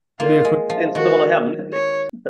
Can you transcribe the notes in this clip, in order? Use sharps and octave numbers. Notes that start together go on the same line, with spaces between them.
A#3 F4
G#3
F3
D#3 F#4
C#5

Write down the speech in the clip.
Det V7. är inte som det var något hemligt liksom.